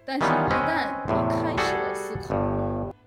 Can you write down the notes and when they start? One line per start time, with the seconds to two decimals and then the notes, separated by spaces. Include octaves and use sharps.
0.21 D#3 E3 G3 B3 C#4 F4
0.51 C4 C#4 B4 D#5
1.08 E2 A2 C3
1.58 G3 F#4 G#4 A4 F#5
2.30 G1 G2